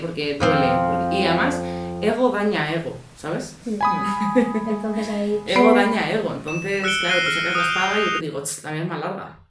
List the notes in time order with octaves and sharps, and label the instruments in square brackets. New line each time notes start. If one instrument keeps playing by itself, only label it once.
[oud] F2 F3 C4
[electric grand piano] G#5 B5 D#6
[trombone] B3 [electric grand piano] B5 C7 D7
[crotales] E7
E6 F#6 C#7 D7 G7
E6 F#6 A#6 C7 D#7 G7
F6
D#6 F6 G6
F7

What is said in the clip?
porque duele. Y además ego daña ego, ¿sabes? Entonces ahí... ego daña ego. Entonces, claro, tú sacas la espada y yo te digo, mía es más larga.